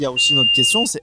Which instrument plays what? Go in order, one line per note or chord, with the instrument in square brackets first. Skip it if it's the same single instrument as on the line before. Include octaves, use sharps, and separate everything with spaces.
[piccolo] F7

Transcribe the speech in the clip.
y a aussi une autre question, c'est